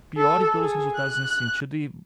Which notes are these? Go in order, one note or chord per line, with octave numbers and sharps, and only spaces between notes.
A4
G#4
F#6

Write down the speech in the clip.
pior de todos os resultados nesse sentido e,